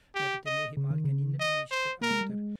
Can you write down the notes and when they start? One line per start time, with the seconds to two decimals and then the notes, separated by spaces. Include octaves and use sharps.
0.15 G4
0.46 D#5
0.77 C#3
0.91 D#3
1.04 C#3
1.40 D#5
1.71 C5
2.01 A#3 A#4
2.11 G#3
2.21 G3
2.30 G#3